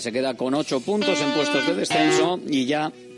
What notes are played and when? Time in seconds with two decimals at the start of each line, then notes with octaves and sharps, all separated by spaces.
1.02 D4
1.91 D#3 F5
2.06 F#4